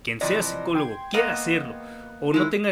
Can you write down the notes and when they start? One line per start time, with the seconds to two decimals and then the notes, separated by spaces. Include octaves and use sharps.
0.21 C3 E3 F3 D5 D#5 A#6
0.75 G5 C6 G#6
1.14 A#3 B3 D#5
2.34 D#3 G#3 E4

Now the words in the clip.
quien sea psicólogo, quiera hacerlo, o no tenga